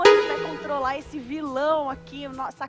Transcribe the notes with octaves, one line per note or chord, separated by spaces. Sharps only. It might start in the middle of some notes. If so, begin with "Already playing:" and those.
G#4 A#4 B4